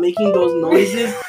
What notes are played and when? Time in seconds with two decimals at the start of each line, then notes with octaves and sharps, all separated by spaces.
0.17 E5
0.26 D5
0.34 C5
0.42 B4